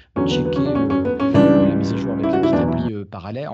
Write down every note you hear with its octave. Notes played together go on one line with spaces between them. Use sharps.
E2 D3 F#3 C#4
B3
B3
C#4
D4
C#4
C#4
B3
C#4
C#2 C#3 E3 G3 D4
E4
F#4
E4
E2 B2 F#3 D4
E4